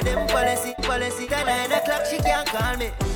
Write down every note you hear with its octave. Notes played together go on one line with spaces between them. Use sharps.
E5
E5
F#5
F#5
E5
D5
F#5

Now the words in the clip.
them policy, policy. Then nine o'clock she can't call me.